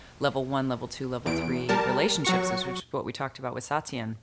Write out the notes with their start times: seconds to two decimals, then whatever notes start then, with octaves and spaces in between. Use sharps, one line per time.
1.26 E2 D7
1.69 G3 A#4 A5
2.24 F#3 F#4 C#6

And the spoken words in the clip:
level one, level two, level three relationships, which is what we talked about with Satyen